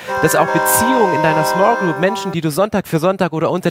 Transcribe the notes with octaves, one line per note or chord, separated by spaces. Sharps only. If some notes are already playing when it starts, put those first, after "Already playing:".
G3 C5
D5
C#5
D#4 C5
D#4
G3
G3
G3